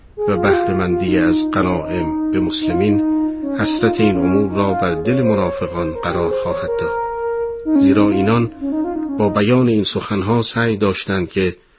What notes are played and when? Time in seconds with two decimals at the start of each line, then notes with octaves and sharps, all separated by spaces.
0.17 G#4
0.35 F4
0.45 G4
0.53 F4
0.89 F4
1.08 D#4
1.56 D#4
1.61 C#4
1.80 D#4
2.61 D#4
2.70 F4
2.88 D#4
3.42 C#4
3.61 D#4
3.79 F4
3.97 F4
4.15 C#4
4.51 D#4
4.68 F4
4.87 G#4
5.05 C#5
5.23 C5
5.40 C#5
5.59 C5
5.77 C5
5.95 A#4
6.07 G4
6.20 G#4
6.31 C5
6.49 C#5
6.68 A#4
7.65 D#4
7.76 C#4
7.94 D#4
8.06 D#4
8.12 F4
8.60 C#4
8.72 D#4
8.84 F4
8.96 D#4
9.09 C#4
9.20 D#4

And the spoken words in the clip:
و بهرهمندی از قنائم به مسلمین حسرت این امور را بر دل منافقان قرار خواهد داد. زیرا اینان با بیان این سخنها سعی داشتند که